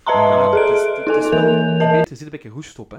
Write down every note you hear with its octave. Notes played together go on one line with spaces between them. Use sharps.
B4 D#5 E5 A5 A#5 C6
G#4 A4 D7
D#4 A4 G#5
E3 A#4 F7
A#4 D#5 A5